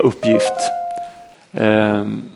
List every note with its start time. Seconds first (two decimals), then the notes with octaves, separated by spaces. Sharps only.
0.23 D#5
0.34 C5
0.46 F#5
0.57 F5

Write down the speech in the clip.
uppgift. Ehm,